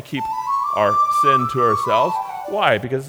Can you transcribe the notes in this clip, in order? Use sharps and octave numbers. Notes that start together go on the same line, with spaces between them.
A5
B5
C#6
D6
E6
D6
C#6
B5
A5
G5
F#5
D5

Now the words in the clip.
keep our sin to ourselves. Why? Because